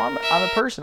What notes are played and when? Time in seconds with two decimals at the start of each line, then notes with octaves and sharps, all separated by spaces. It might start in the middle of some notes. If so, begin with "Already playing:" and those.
Already playing: A#4
0.23 E5